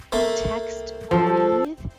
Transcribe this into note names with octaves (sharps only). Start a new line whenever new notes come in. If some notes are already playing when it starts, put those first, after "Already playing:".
A3 A#3
F3 A4